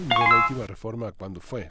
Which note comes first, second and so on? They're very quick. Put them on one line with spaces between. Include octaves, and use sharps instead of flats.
F5 C#6 G#5 C6 E6